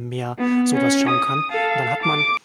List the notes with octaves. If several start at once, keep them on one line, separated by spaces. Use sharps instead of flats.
B3
C#4
D#6
A4 F5
D6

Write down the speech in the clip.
mehr so etwas schauen kann. Und dann hat man,